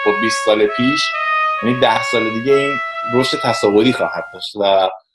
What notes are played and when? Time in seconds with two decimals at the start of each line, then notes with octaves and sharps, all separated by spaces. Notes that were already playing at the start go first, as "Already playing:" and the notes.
Already playing: C#5
0.68 E5
1.13 D#5
1.59 C#5
2.48 E5
2.93 E5
3.82 F5